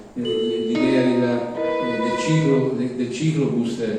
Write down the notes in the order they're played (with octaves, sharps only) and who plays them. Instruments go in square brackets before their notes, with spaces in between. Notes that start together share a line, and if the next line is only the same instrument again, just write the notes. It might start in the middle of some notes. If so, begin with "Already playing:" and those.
[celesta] F#4 A4 F#7
[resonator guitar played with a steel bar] D#4 [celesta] F4 D5
[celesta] E4 A#4 D#5 [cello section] B4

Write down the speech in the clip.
Eh, l'idea della, eh, del, ciclo, del, del ciclobus